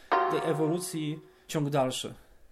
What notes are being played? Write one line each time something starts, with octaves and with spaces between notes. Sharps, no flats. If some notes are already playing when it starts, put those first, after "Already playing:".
F#3 F4 G4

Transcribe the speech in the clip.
tej ewolucji ciąg dalszy.